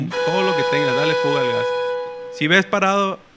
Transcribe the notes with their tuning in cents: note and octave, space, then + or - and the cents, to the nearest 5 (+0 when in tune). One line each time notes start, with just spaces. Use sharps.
B4 +0 G#5 +0